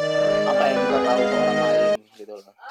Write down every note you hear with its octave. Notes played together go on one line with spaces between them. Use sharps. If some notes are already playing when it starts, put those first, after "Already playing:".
Already playing: D#3 D5
G#3
C4
B3 B4
G#4
G#3 D#5
F5
D#3 D#5
G#3